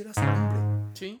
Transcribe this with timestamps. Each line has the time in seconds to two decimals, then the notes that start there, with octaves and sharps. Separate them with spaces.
0.17 G#2
0.22 C#3
0.27 G#2